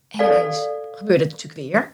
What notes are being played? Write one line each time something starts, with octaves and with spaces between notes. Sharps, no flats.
A4 D5 F5